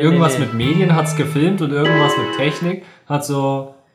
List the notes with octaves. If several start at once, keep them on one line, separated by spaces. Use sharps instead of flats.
E4
D#3 A4 D7 F7
C4 E4 F#4 G#4 D5 G#6 B6 F#7